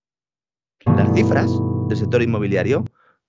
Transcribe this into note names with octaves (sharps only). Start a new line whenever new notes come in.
G2 B2 D#3 E3 A3 B3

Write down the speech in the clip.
Las cifras del sector inmobiliario